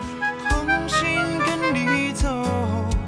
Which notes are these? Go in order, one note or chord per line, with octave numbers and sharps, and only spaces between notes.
G#5
G#5
G5
D#5
F5
D5
C5
B4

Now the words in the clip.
红心跟你走，